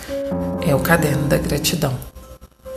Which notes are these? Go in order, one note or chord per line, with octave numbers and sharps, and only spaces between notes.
C#4
F2
F2
F2
D#3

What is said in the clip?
é o caderno da gratidão.